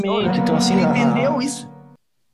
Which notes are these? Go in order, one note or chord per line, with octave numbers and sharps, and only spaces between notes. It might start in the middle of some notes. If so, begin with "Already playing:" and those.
D3 F#3 A#3 B3